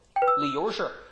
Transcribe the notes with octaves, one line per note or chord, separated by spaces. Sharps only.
G5
B4
E6